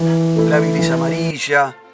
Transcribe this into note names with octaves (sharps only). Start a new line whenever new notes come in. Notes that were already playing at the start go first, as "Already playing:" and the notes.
Already playing: E3
A3 E4
E3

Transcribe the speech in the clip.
la bilis amarilla